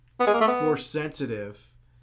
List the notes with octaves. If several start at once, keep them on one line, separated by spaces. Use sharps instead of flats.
B3
G#3
A#3
A3
B3